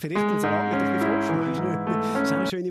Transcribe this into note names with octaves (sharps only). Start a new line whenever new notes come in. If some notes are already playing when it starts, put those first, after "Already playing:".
G#3
G#2
C#4
E4
E3
G#2
A3
C#4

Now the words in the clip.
vielleicht einen Salat mit ein bisschen Frosch, meinst du? Das ist auch eine schöne